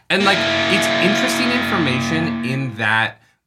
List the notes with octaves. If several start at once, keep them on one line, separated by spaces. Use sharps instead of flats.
A#3 E4